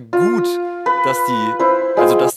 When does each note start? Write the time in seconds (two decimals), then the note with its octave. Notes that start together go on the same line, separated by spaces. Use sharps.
0.13 F4
0.86 B4
1.59 E4 C5
1.97 G#3 F4 G5